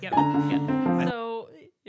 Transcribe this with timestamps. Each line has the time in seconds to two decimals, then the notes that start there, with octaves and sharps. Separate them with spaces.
0.12 G#5
0.17 D3 A#5
0.34 D3
0.52 D3
0.68 C4
0.86 F3